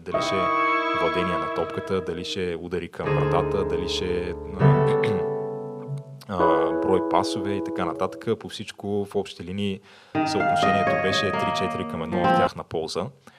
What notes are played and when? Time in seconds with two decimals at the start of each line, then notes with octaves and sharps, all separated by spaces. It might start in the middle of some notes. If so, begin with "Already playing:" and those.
0.14 D#3 E4 D#5 E5 C#6
3.03 D2 D4 D#4 G#4 C5 E7
4.59 C#3 G3 B3 A4 E5
6.40 E4 G#4 B4 C#5
10.15 D#3
10.40 F5
10.63 D#5
10.87 C#5
11.12 D#5
11.33 A#3
12.12 F3
12.24 C4